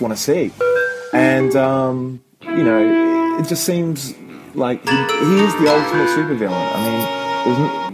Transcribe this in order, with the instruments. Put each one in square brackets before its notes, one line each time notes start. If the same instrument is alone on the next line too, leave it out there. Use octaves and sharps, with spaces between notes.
[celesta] B4
G6
D#4
G4
[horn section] E4
[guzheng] A#3 [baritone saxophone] B3 [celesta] G#4 A6 F#7 [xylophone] A#5 G#6 E7
[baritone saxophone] G2 [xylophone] A4 E6 D7
[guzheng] A3 D#4 [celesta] F7
[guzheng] E4 B4 E5 [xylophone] F5 A5
[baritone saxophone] B2 [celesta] F4 G6
[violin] C#4 A#4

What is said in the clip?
want to see, and. Um, you know, it just seems like he he is the ultimate supervillain. I mean, there's no,